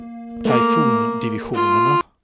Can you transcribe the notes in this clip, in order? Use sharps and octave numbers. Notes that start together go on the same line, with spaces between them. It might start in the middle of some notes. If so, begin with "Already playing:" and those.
Already playing: A#3
A3 A#3
F4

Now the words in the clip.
Typhoon-divisionerna